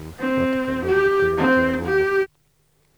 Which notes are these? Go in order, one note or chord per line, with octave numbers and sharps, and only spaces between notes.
C4
G4
C4
G4